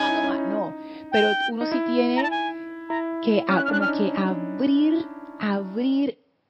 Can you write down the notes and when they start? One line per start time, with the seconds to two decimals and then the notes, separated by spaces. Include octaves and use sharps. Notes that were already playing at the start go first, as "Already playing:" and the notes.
Already playing: C#4 D#4 G#5
0.09 E4
0.24 C#4
0.38 D#4
1.12 G5
1.61 D#4
1.72 E4
2.16 A#5
2.23 A5
2.31 G#5
2.89 E4 A#5
3.49 C#4 F6
3.56 F#6
3.65 F6
3.68 D4 F#6
3.81 F6
3.88 D#4